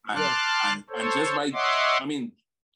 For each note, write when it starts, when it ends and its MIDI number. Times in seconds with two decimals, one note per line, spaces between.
0.14 0.73 81
0.14 0.73 84
0.14 0.73 86
0.14 0.73 89
0.14 0.73 90
0.90 1.36 69
0.90 1.36 72
0.90 1.36 73
1.53 1.98 73
1.53 1.98 75
1.53 1.98 76
1.53 1.98 78
1.53 1.98 84
1.53 1.98 86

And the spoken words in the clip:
And, yeah and and just by I mean